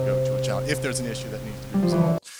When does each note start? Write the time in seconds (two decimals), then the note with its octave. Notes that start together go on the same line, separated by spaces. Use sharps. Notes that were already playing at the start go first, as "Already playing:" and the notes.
Already playing: C3
1.74 G3
1.82 F3
1.92 E3
2.01 D3